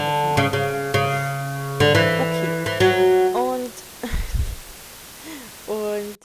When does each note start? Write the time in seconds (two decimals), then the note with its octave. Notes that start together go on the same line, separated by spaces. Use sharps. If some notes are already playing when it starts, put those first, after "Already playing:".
Already playing: D3
0.37 C#3
0.53 C#3
0.94 C#3
1.80 D3
1.95 E3
2.66 E3
2.80 F#3